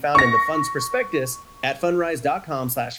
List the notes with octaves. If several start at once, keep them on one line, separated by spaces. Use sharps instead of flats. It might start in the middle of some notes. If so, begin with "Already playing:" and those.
C#6 A#6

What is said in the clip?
found in the fund's prospectus at fundrise.com slash